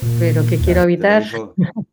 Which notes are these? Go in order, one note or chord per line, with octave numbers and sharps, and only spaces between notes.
A#2
D#2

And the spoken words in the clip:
pero que quiero habitar.